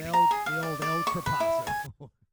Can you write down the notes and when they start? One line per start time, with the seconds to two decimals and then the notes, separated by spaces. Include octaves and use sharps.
0.13 A#5
0.31 G#4
0.46 F5
0.63 D5
0.82 D5
1.07 C#6
1.26 B4
1.40 E4
1.67 G#5